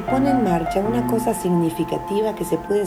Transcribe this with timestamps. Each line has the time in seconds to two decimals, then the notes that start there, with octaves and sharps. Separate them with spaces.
0.08 B2 F5
0.26 F#5
0.46 F#5
0.66 F5
0.85 B2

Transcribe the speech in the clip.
pone en marcha una cosa significativa que se puede